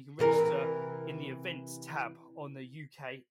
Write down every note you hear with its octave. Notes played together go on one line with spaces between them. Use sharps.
C3 E3 A#4